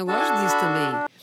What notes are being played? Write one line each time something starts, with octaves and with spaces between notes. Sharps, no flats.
D4 F#4 A4 A5
G#5
A5
B5
D4